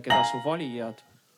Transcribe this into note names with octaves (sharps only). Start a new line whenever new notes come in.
F5 G#5 A#5 A#6 F#7